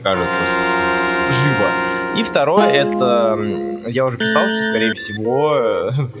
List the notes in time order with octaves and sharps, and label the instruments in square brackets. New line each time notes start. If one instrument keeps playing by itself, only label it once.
[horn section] F#2 F3 F4 A#4 C5
[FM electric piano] G#3 F4
[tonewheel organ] A3 A#5 F#6 G6 A6
A6
A#4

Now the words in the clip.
кажется, с- живо. И второе, это я уже писал, что, скорее всего, э,